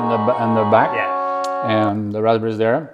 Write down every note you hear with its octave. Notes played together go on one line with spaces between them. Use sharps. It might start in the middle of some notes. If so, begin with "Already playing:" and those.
Already playing: G#3 D#4 F#4
B5
C#6
B5
C#4 F#4 A5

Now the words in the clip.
in the in the back, yeah. and the raspberry's there.